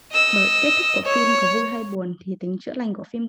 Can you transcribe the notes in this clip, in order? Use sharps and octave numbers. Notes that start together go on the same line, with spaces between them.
D#5 E6
C#5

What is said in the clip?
bởi kết thúc của phim có vui hay buồn thì tính chữa lành của phim